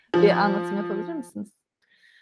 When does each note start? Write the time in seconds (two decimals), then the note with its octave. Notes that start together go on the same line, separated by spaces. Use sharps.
0.14 F3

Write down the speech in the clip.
bir anlatım yapabilir misiniz?